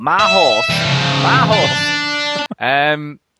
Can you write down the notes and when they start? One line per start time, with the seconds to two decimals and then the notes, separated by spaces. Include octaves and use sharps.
0.20 E5
0.69 E3 G3
0.85 C#3 F3
1.52 D4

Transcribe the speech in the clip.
My Horse. My Horse. um,